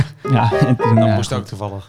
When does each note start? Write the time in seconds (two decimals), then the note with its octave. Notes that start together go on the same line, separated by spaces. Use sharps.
0.25 G#4
0.38 G#5 A#5
0.51 G4 C#5 D#5
0.79 G#4 A#4 B4
0.96 E4 F5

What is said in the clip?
ja, en toen dat ja, moest goed, ook toevallig.